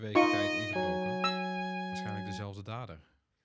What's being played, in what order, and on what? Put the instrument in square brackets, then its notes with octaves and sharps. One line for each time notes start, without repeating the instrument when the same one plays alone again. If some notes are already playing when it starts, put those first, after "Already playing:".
[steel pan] D#4 F4 C#6 [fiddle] D#5
[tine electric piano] F#3 [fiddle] G#5
[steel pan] E6